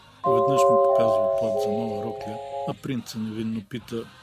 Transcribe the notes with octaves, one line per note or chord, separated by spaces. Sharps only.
G4 C#5 F5 C6
G4 C#5 F5 C6
C#5 E5 G5
C#5 E5 G5
G#4 C5 G5
G#4 C5 G5
G#4 C#5 F5 G#5
G#4 C#5 F5 G#5